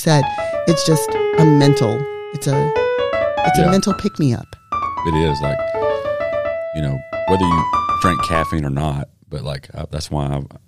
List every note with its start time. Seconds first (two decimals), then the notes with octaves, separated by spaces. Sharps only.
0.11 A5
0.23 G#5
0.38 E5
0.53 D5
0.69 C#5
0.91 A4
1.08 A4
1.15 G#4
1.33 G#4
1.38 A4
1.61 G#4
2.53 A4
2.76 B4
2.98 C#5
3.13 E5
3.21 D5
3.37 G#5
3.44 F#5
3.68 E6
3.90 E6
4.72 D6
4.82 C#6
4.97 B5
5.13 A5
5.29 A5
5.44 E5
5.59 E5
5.74 A4
5.82 D5
5.90 C#5
6.05 D5
6.20 E5
6.33 D5
6.45 E5
7.13 E5
7.28 A5
7.43 B5
7.51 C#6
7.58 B5
7.73 D6
7.89 D6
8.04 D6
8.19 D6
8.35 C#6